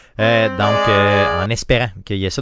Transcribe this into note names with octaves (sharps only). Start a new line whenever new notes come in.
C4
G#3 D5
D5